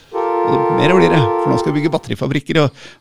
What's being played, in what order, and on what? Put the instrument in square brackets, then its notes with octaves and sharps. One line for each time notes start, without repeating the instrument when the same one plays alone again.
[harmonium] F4 G4 A4 A#4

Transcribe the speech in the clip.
og mer blir det. For nå skal vi bygge batterifabrikker og